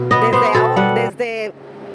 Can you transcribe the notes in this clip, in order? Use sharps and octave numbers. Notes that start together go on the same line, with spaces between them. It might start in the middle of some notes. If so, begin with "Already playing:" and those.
Already playing: B2
B3 D#5
B3 C5
B2 A4
G3 F#5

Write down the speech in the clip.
Desde, desde